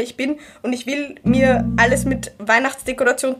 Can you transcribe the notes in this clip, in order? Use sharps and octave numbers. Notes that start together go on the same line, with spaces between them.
B1 A3 A#3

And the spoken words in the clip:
ich bin. Und ich will mir alles mit Weihnachtsdekoration